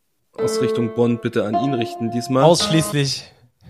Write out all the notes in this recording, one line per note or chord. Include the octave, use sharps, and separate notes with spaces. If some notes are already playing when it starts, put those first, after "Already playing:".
A3
F4
G#3